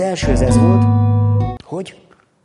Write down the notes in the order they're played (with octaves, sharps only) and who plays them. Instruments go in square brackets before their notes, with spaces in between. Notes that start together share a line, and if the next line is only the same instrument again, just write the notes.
[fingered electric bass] F#1 [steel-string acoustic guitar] E2 A2 D#3
[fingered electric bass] G#1 [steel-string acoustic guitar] A#3 B3 B4
[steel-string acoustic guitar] F#4